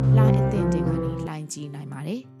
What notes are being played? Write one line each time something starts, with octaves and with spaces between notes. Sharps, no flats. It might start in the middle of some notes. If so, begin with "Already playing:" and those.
Already playing: C2 C3
G3
F3
E3